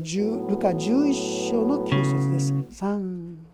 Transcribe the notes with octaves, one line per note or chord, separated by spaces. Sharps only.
A2 F#3 B3
C#3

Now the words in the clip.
ルカ11章の9節です。3